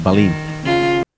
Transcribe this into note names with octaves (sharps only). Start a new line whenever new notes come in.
D#3
C#3 F4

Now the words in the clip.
Berlin.